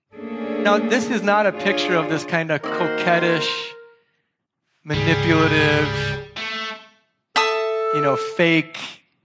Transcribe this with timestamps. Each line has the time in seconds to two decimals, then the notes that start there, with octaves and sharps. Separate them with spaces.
0.15 A3 A#3 C#4 D4 G#4 A4
1.54 D4 F4 G#4 C#5 D5
2.64 D#3 A#3 E4 F#4 A#4 C5
4.94 D1 G#2 C#3 G3 G#4
6.38 A3
7.36 A4 E5 A5 D#6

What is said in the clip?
Now, this is not a picture of this kind of coquettish, manipulative, you know, fake